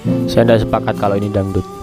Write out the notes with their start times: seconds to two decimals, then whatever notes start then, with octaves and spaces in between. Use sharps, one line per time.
0.05 A#2 F3 C4